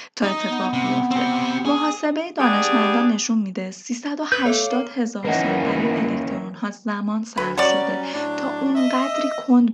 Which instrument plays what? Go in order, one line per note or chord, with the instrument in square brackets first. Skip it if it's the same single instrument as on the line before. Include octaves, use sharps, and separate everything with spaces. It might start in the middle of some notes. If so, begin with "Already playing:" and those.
[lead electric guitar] D#4
[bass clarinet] B3
[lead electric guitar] C3
C4 G4
G#4
[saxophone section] G3 B3 D4 G4 G#4
[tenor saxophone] B4 [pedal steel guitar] G6
[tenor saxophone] A3 [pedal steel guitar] C#5 F5 D6
[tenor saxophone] A#3
[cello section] D#3 E3 [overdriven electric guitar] A#3 C#4 [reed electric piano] B4 F#5
[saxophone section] D2 [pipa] B4
[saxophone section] F#3 G3 C#4 [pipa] F#4 C#5 D5
[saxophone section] A2 F#3 D4
D#5 E5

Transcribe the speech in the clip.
تا اتفاق بیفته. محاسبه دانشمندان نشون میده 380 هزار سال برای الکترون ها زمان صرف شده تا اونقدری کند